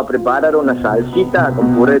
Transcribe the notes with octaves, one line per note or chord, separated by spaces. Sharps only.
F4
C4
B2
C3
B3
C3
B2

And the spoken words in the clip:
a preparar una salsita con puré de